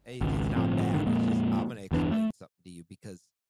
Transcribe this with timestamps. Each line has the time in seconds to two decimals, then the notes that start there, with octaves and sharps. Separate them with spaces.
0.21 G#1 C#2
0.56 G1 A2 F3 C4
0.94 F1 G#2 D3 D#3
1.07 F2 A#2 G#3 A#3
1.91 G1 E2 E3 D4
2.11 A3